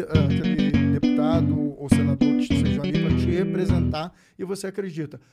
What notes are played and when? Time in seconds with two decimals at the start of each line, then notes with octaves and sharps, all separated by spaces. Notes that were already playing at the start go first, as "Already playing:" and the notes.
0.15 F#2 C#3 E3 G3
0.30 F#3 A#3
0.44 F#3 A#3
0.58 G3 B3
0.74 F#2 C#3 A#3 C#4
1.03 B3 D4
1.33 F#2 C#3
1.91 F#2 C#3 A#3 C#4
2.21 B3 D4
2.50 E2 B2 A#3 C#4
2.65 G3 B3
2.84 F#3
2.94 E3 G3
3.09 E2 B2
3.69 E2 B2